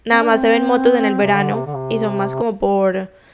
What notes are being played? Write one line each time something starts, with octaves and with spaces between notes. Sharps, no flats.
C4
D4
C4
C3
D3
C3
D3
C3